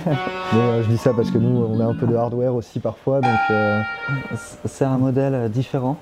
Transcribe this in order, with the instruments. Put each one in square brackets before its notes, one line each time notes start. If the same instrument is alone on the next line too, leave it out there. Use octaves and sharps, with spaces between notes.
[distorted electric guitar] F#3 [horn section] F#4
[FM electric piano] D#5 A5 A#5 C6 C#6
C#3 F#3 A#3 C#4
G2 F3 F#3
A3
G#3 A3 C#4
E3 F#6
[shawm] A#4 [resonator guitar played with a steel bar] G5 G#5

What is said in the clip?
Mais euh, je dis ça parce que nous, on a un peu de hardware aussi parfois, donc. euh, C'est un modèle euh, différent.